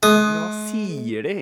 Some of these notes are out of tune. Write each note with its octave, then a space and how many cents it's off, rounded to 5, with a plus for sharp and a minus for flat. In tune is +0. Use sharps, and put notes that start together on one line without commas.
G#3 +40 D#6 +0